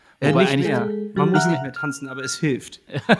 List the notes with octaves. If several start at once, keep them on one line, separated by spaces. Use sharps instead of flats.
G#4 F5
G#3 G#4 A4
F#3 G4
E5 F#5 A#5 F6 F#6
F6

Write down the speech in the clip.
Äh, nicht mehr. Man muss nicht mehr, tanzen, aber es hilft.